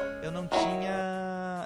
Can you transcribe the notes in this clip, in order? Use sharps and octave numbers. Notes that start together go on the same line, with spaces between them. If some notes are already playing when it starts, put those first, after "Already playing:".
Already playing: G#3 C#4 C#5
D#3 F#3 E4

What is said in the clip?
eu não tinha.